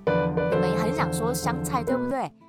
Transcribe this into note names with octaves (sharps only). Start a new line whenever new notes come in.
E2 D3 F3 B4 D5
B4 D5
E2 D3 F3 A4 C5
E2 D3 F3
E2 D3 F3
B2 B3 B4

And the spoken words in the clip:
你们很想说香菜对不对